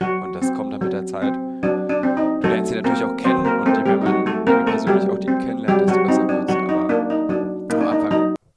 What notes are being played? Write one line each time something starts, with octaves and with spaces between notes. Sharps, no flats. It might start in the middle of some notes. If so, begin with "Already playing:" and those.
F#3 F#4
C4
F#3
C4
F#3 D4
D4
C4
D#4
F#3 A3 A4
A#3 C4 A#4
F#3 C4 C5
A#3 A#4
A3 C4 A4
G3 G4
D#4
F#3 F#4
A3 A4
A#3 C4 A#4
A3 A4
F#3 G3 G4
C4
F#3 G3 G4
F#3 F#4
C4 D#4
D4
F#3 F#4
D#4
A#3 D4
D#4
F#3 D4
A#3 D#4
D4
D#4
F#3 D#4